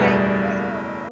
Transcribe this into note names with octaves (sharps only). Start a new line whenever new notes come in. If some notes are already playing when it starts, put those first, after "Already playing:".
Already playing: F#1 E2 B2 G3 A3 E4